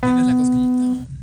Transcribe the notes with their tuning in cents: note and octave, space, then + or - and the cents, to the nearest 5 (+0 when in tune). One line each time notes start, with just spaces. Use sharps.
B3 +25